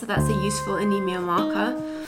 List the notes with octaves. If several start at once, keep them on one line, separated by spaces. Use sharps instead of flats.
D2 C5
D#4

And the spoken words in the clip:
So that's a useful anemia marker.